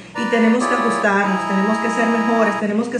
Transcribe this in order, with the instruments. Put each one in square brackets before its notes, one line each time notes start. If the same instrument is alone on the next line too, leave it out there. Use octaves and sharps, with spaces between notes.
[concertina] B4 D5 A#5
E4 F4 G4 G#4 C#5 D5
E4 D#5 G#5 A#5